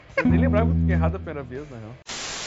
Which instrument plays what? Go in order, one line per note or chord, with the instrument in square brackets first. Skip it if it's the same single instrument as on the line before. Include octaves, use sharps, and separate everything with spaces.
[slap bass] E2 B3